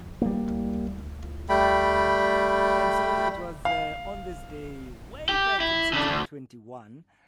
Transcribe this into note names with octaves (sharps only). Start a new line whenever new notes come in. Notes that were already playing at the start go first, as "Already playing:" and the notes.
G3 A#3
G3 A3 G5 B5
F5
G4
E4
C#3 D4
D2